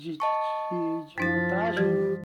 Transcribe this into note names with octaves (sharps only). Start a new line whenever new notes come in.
D#5 A5 C#6
F#2 F3 D4 E4 A6 B6
E3 G3 G4 G#6